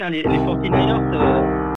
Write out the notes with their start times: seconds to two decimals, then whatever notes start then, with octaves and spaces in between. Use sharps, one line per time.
0.25 C2 C3 D#3
0.72 C2 C3 D#3
1.20 C2 C3 D#3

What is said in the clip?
hein. Les, les 49ers euh, euh,